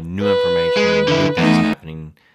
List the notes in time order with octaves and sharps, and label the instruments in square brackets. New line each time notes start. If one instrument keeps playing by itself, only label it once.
[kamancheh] B4
[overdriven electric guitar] G#3
D3 E4
[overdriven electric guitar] E2 [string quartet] A3 D#4